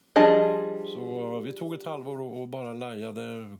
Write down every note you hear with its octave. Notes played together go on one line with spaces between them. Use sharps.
F3 G3 D4 G#4 D#5